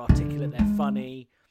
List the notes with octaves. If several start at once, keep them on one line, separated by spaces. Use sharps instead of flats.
D3
G#3